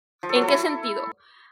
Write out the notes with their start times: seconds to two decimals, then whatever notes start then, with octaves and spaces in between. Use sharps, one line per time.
0.23 F3
0.29 A4
0.35 F#3
0.42 A4
0.48 E4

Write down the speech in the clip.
¿En qué sentido?